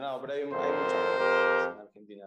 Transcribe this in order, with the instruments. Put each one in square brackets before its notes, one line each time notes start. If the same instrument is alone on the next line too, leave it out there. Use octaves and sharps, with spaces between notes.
[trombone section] G#1 F2 A#4 [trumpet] C5
[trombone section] F2 G4 A#4